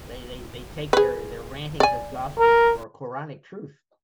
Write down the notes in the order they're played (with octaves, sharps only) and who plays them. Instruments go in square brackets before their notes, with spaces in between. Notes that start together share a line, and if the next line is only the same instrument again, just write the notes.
[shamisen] G#4 B4
D5 G#5
[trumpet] A#4